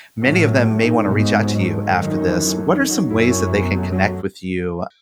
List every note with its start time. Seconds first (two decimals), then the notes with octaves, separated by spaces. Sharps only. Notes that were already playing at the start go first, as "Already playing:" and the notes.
0.21 A2 F#3
0.42 F#3
0.63 A3
0.83 D#4
1.03 G#2 B2
1.25 B3
1.45 F#3
1.66 A3
1.86 F#2 D#3
2.07 D#4
2.28 E3
2.48 A3
2.69 D#4
2.89 F#3
3.10 F#2 E4
3.31 C#4
3.51 B2
3.72 A3
3.92 F#3